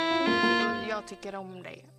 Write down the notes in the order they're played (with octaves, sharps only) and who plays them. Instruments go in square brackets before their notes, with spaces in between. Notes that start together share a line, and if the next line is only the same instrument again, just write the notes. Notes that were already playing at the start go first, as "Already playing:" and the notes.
Already playing: [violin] E4
[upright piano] F4
C#4
[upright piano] A#3 [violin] F4
[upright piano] A#3